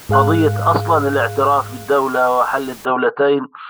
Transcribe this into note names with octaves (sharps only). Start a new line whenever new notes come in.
G#2 G#4 F5 F#6